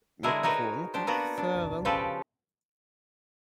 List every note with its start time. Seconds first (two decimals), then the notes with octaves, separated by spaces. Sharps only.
0.23 D3 G#3 E4 F#4 G#4 A#4
0.43 D#4 F#4 A#4 B4 C#5
0.94 D4 G4 C5
1.07 A#3 B3 D4 F#4 F#5
1.38 D4
1.85 C#3 F3 G4 A4 B4 D5